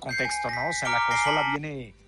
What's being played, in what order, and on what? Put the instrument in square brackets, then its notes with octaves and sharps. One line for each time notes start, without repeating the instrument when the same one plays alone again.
[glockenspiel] G6 C7 C#7
G#5
A#6 B6
A#5 D6 F6 C#7 D7 G7
G#5 A#6 C7 D7 G7
A5 B6 C#7 F#7 G7